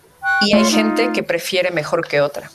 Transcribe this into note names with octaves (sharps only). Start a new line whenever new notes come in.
G5 C#6 F#6
A3 F4 C#5 C6
D#4 F4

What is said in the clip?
y hay gente que prefiere mejor que otra.